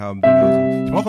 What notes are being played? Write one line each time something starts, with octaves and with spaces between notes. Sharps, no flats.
C3 E5
G3